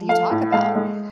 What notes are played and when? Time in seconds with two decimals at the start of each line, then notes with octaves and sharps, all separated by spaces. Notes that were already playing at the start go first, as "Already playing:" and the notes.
Already playing: F3
0.09 A3 F5
0.31 A2
0.52 G#3 F5
0.75 G#3